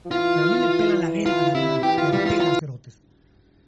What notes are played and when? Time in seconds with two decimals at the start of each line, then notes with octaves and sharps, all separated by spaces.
0.05 F3
0.10 E3 F4
1.25 E3 F4
1.55 C3 E4
1.83 E3 G4
1.98 F4
2.13 G3
2.26 F4
2.40 F4